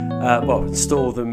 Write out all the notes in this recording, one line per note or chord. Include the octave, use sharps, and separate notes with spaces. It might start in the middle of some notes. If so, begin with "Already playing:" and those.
Already playing: A2 E3 B3 F#5
C#5
D2 D3 F#3 C#4 A4
B4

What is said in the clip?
Uh, well, install them